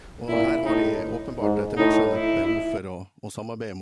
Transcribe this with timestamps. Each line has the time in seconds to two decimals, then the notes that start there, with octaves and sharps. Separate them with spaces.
0.28 A#2 E4
0.66 A2 D#4
1.41 G#2
1.77 A2 D#4
2.14 E4